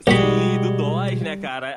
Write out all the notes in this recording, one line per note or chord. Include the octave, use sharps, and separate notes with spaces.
A#1 B2 G3 G#3 F#4 G4 B5